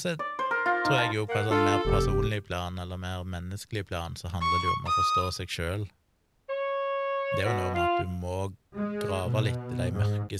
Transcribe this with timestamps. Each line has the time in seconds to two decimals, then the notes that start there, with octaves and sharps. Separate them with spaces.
0.19 D5
0.39 C5
0.51 A#4
0.66 F4
0.84 D#4
0.98 A5
1.29 A#3 F#5
1.51 D4 F4 A4
1.85 F1 G4
4.41 C#6
4.86 D#6
6.50 C#5
7.45 B2
7.74 F4
8.77 G#3
9.27 B2
9.94 G#2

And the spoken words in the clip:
så tror jeg jo på et sånn mer personlig plan, eller mer menneskelig plan, så handler det jo om å forstå seg sjøl. Det er jo noe med at du må grave litt i de mørke